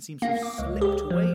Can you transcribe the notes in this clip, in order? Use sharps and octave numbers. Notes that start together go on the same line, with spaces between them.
A#3
D6
C#2
G4
F3